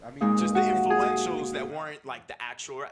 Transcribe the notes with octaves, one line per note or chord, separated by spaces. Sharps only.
A#2 G#3 D#4
F#4
G#4